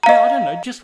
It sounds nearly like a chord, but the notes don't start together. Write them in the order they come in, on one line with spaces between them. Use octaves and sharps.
A#5 F5 D#5